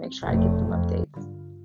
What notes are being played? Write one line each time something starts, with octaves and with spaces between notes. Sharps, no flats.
F1 A3
F2